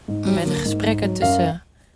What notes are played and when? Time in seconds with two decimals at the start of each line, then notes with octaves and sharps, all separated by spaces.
0.08 G#2
0.27 F#3
0.46 A#3
0.65 G#2
0.84 G#2
1.03 F#3
1.22 F#2 F5